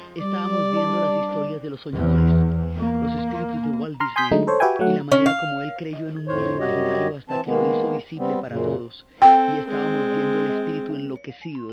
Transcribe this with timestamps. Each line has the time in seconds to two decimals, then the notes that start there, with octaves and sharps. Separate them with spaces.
0.20 G3 D5
0.77 D4
1.97 E2
2.80 A#3
4.00 A#5 C6 F6
4.16 G#5 C6 D#6 G6 B6
4.31 D3 F#3 G#3 A3 D#4
4.47 A4 C5 C#5
4.60 F#4 G4 B4 E5 G5 G#5
4.79 F#3 A3 F#5
5.12 C#4
5.26 F5
6.27 F2 A2 C5 C#5
6.59 F#2 G3 F#4 G4 C#5 D#5
7.29 E3 C4 A5
7.47 D#3 G#3 A#3 B3
8.18 G3 B3 C4
8.48 F#2 A#2 C#3
9.22 C4 A4 G5
9.67 G#3 C4